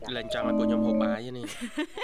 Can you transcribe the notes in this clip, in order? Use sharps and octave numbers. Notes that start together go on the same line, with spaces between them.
E5
D#5
A3 C4 D#4 D5
C#5
D5